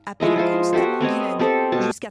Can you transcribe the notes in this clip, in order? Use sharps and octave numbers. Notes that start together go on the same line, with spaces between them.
F3 G#3 E4 D#5
G#3 F4 C5
F#4 G4 A4 C5
B3 C4 C#5 D#5
C4 G4 A4 C5
B2 A5